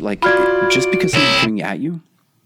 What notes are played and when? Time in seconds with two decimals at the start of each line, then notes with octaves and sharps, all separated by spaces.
0.22 F4 F#4 D5 B5 F6 G#6
0.70 D7
1.14 C2 E4 C#5